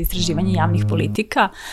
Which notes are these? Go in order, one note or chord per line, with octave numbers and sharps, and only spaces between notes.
G#2